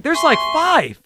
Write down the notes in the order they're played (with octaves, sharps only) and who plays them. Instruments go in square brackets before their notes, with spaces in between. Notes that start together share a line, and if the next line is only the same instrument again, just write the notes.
[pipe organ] E5 G#5 C#6 [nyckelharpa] C6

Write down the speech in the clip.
There's like five.